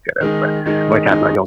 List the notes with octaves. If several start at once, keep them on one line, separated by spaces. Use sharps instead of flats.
D#3 G#3 D#4
D#3 G#3 D#4
D#3 G#3 D#4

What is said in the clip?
keresztbe vagy hát nagyon